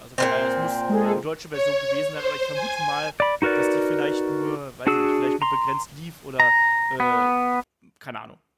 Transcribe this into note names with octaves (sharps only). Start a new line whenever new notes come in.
A#2 C#3 C4
G#3 G#4 A4
C#5
C5
G#5
D5 B5
D#4 F#4 A#4 B4 D5
D4 F#4 G#4 E6
A#5 C6
A#5
B3